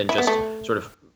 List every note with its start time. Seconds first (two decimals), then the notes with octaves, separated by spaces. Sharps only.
0.09 E4
0.18 B3
0.27 A3